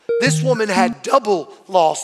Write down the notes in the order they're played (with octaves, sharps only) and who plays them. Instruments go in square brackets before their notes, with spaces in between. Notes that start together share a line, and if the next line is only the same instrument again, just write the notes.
[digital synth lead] A#4
D#3
F#6
A#3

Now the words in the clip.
This woman had double loss.